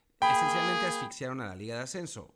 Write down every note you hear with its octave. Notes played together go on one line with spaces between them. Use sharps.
A#3 G#4 G5 B5